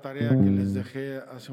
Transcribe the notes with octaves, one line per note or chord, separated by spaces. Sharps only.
A#2
C3
G2